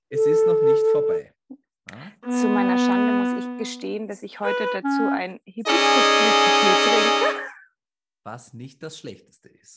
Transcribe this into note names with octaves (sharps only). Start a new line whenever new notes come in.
A4
B3
B4
C#4
C#4 D#4 G#4 A4 D5 D#5